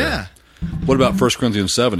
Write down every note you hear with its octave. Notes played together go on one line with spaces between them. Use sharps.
F3
D#3
E3
F3
F#3
G3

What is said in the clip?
Yeah. What about 1 Corinthians 7?